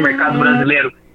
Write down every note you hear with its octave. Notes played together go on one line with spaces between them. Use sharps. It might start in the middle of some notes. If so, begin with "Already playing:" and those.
Already playing: C#4
B3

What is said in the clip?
mercado brasileiro